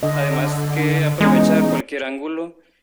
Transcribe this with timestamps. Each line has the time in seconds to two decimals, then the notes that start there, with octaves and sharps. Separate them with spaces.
0.03 D3 D#5
1.20 E3 G#3 B3 C#4 D#4